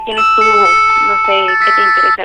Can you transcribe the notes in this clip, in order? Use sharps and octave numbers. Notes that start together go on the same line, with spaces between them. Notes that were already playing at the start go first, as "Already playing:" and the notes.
Already playing: A5
F#7
E6 E7
C#7
E6
C#7
A5
A5
A6
E6 B6
A6
E6